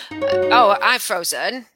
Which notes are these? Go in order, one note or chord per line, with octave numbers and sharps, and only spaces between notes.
D#4
C#5
F#4
D#4
D5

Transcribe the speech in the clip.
Uh, oh, I've frozen.